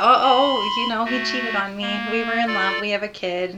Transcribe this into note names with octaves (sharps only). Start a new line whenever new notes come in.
B5 C6
A3 F#4
A#3
F4 A4 D5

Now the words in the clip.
Oh, oh, you know, he cheated on me. We were in love. We have a kid.